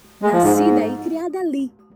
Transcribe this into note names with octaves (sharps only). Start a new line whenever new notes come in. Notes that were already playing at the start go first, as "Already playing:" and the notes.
G#3
F3
G#2
G#2